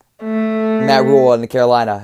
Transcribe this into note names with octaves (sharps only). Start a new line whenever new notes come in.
A3